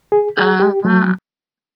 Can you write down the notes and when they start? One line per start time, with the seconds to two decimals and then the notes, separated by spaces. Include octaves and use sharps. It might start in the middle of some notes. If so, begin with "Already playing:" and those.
0.12 G#4
0.37 G#4
0.60 G4
0.85 F#3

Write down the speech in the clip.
uh,